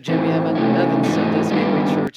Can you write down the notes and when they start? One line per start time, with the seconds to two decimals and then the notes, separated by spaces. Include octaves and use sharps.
0.08 A2 E3 A3 C4
0.55 C3 E3 A3 C#4 E4
1.03 G#2 E3 A3 C4 D#4
1.51 G2 D#3 G3 B3 D4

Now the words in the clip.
Jimmy Evans said this, Gateway Church.